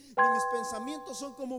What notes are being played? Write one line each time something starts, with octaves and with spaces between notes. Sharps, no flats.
B4 G5 C6 G#6